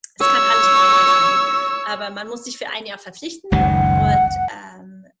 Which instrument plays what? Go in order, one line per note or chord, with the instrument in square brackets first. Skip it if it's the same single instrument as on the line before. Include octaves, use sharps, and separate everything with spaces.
[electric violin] C#5 E6
[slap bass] F#1 C#2 D#3 [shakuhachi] F#5